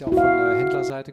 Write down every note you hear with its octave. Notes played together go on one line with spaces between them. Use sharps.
E4
F#4
F5